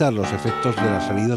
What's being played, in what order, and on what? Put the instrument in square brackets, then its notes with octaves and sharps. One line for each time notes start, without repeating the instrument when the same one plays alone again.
[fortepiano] D2
[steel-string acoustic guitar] F#4 [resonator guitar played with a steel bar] A4 A#4 G5
[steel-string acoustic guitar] G2 B2 [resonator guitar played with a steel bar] C4 D4 [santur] E5 G5